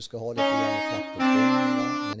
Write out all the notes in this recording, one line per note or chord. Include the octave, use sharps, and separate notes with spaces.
C#4 D#4
C4 D4